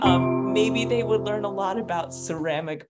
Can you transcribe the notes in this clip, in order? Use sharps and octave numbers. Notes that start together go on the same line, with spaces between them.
F2 C3 C6 D7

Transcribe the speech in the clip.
um, maybe they would learn a lot about ceramic